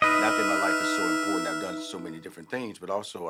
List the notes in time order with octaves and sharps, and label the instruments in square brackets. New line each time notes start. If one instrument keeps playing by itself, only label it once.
[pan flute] D#4 [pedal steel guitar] B4 D#5 [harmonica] E5 [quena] F6